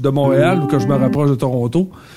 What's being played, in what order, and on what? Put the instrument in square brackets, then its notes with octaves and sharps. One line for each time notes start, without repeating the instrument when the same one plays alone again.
[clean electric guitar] C3 [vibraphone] F4
[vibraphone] D4 [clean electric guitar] G4
[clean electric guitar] G3 [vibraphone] C4
[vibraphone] A3
C4